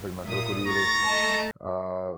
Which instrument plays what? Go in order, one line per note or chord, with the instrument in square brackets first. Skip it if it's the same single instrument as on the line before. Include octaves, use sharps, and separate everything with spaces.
[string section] A#2 D#6 [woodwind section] E5
[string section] A2 A6 [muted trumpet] A#5 [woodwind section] C#6
[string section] A3 D#5 A5